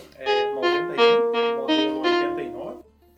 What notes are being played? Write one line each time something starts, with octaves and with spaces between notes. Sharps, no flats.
G#4
F4
A#3
A#3
D#4
F4